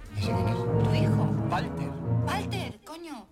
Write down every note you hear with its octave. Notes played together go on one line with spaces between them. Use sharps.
A1 B2 F3 A#3
C2 A2 D3 D#3 G#3
E2 C#3 E3
F2 A#2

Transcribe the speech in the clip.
¿Ese quién es? Tu hijo. Walter. Walter, coño.